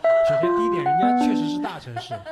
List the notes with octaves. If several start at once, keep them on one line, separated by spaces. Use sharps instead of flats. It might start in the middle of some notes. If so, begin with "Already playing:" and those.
E5
F4
F#5
B3
D4